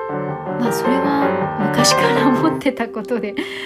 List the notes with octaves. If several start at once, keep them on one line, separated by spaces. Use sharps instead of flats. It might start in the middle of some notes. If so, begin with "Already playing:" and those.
Already playing: A4 C5
D3 F#3
D#2
D3 F#3
A1 G4 A#4
G2 F#3 A4 C5
A1
G2 F#3
D#2
D3 F#3
D#2 D5
C5
D3 F#3
A#4
D2 A4 C5
C3 D#3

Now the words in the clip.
まあそれは昔から思ってたことで